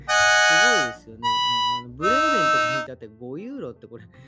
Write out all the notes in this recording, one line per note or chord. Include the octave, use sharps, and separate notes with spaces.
D#5 F#5 G#5
B5
D#4 E6